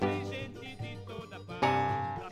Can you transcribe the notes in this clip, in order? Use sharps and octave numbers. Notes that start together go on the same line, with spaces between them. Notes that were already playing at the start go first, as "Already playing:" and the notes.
G2 B3 G4
G2 C3 D5 G#5 A#5 C#7